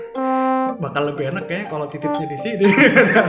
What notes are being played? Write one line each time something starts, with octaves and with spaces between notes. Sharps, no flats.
C4
D4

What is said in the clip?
bakal lebih enak kayaknya kalau titipnya di sini.